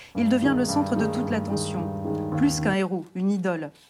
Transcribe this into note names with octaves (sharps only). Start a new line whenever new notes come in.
G2
D#3 G#3 D#4
G2
D#3 G#3 D#4
G2
D#3 G#3 D#4
G2
D#3 G#3 D#4
D#2
D#3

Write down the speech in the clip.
il devient le centre de toute l'attention. Plus qu'un héros, une idole.